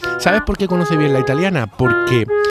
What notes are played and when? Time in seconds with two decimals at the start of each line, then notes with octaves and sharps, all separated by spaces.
0.03 B2 F4
0.25 D4
0.71 G#4
0.93 B2
1.84 B2 F4
2.29 G#4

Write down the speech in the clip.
¿Sabes por qué conoce bien la italiana? Porque